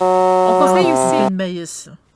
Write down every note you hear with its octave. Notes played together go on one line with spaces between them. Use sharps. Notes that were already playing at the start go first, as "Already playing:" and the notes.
Already playing: F#3
C3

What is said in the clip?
On conseille aussi. de maïs.